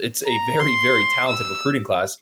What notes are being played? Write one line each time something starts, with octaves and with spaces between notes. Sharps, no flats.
A#5
C6
E6